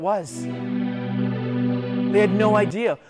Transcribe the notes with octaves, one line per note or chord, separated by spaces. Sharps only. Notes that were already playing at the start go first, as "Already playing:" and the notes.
B2 G3 B3 E4
G4
A4
B4
D5